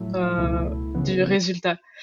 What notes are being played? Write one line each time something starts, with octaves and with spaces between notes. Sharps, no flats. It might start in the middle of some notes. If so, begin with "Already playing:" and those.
Already playing: A2 F#3 A3 E4
C#2 B2 A3 E4
C#3 E3 B3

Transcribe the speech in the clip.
euh, du résultat.